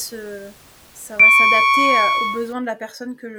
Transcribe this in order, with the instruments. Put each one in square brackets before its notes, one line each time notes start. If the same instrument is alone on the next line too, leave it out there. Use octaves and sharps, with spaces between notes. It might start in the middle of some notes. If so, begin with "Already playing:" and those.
[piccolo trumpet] C#6 [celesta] D7